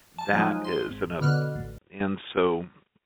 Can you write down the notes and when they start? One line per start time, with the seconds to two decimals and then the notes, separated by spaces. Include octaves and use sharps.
0.18 A5
0.33 F3 F#3 G#3 D#4
0.64 C6
0.87 G#1
1.20 B2 D3 F6 F#6
1.55 A1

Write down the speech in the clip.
that is another one. And so